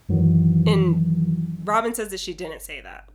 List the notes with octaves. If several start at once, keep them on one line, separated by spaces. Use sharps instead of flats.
F#2 D#3 E3 F#3